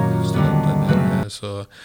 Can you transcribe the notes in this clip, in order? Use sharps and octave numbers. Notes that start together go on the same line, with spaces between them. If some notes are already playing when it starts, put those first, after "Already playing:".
Already playing: F#2 A#2 D#3 F#3 A#3 C#5
D#2 D3 G3 B3
F#2 C#3 F#3 A3 C4 B4